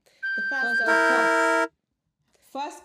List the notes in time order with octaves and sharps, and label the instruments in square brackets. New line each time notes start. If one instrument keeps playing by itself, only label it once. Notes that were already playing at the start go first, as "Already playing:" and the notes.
[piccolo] G6
[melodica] E4 A#4